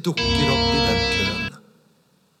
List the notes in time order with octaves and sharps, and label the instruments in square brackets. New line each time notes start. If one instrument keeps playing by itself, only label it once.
[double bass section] C2 F#2 [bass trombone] A#3 [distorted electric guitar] E4